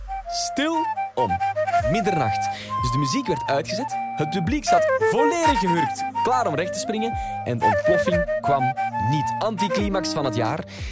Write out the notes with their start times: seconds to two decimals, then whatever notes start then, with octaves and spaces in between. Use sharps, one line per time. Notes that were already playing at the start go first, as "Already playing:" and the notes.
0.09 G5
0.25 F5
0.74 A#5
0.85 A5
0.96 G5
1.18 A#5
1.29 G5
1.40 G5
1.56 D#5
1.66 G5
1.72 F5
1.83 D#5
1.93 F5
2.05 G5
2.70 C6
3.26 A5
3.36 A#5
3.47 A5
3.69 D#5
3.80 A5
3.90 G5
4.67 F5
4.78 D#5
4.89 C5
5.00 A4
5.17 A#4
5.43 A#5
5.55 A#5
5.66 A#5
5.77 A5
5.87 G5
5.98 G5
6.14 A#5
6.31 A5
6.42 F5
6.53 D#5
6.63 D5
6.74 D#5
6.85 F5
6.96 G5
7.62 A5
7.72 D5
7.84 D#5
7.94 D5
8.06 C5
8.11 D#5
8.16 D5
8.27 D#5
8.44 F5
8.59 G5
8.77 G5
8.92 A5
9.58 A#5
9.69 C5
9.80 D#4
9.90 D#4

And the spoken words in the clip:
stil om middernacht. Dus de muziek werd uitgezet, het publiek zat volledig gehurkt, klaar om recht te springen en de ontploffing kwam niet. Anticlimax van het jaar.